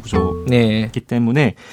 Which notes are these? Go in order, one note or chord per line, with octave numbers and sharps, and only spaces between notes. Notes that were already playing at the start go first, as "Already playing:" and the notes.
E2 F3 B3 A4 C#6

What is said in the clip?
구조이기 네. 때문에